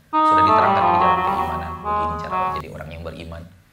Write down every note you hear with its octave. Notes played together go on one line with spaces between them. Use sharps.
D#4
A3
F#3
G3
F3
F#3
F#3
G3
F#3
G#3
F#3